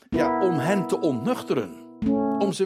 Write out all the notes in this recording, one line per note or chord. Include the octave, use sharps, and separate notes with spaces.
B3 E4 A#4
A3 C#4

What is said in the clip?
ja, om hen te ontnuchteren. Om ze